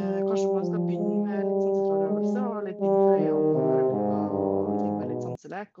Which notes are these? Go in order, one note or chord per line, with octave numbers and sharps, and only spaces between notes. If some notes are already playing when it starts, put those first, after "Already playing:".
Already playing: G3
F3
G#3
G3
G#3
G3
D#3
C3
G#2
G2
G#2
B2